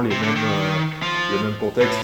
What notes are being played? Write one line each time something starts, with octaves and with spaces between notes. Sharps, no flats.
C3
D3
D#3
F3
A2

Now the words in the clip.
les mêmes, euh, le même contexte